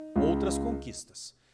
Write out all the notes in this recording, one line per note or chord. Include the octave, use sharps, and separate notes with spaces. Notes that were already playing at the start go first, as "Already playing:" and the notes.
Already playing: D#4
C#2 C#3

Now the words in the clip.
outras conquistas.